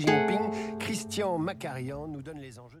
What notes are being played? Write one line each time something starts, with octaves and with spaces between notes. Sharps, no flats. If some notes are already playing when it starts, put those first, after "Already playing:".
A3 G#4 F#5